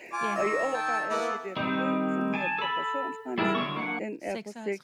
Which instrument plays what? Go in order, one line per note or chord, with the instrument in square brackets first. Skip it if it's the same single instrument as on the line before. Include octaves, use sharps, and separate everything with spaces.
[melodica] F4 G#5 [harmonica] D6
[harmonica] D#3 E6 [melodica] D#5
[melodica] G5 A5
[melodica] A#3 A4 [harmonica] B3 E4
[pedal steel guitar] D#3 G3 C4 D#4
G#5 A5
A4 B5
G3 E4 G#4 A#4
D3 F#3 C#6
A#3 D4 F#5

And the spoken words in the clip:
Ja. Og i år, der er det der beløb, som hedder progressionsgrænsen, den er 56.000.